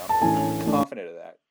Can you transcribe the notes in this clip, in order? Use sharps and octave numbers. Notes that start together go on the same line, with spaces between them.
A5
A1 A2 E3 A3 D4 G#5
A2 E3 A3 D4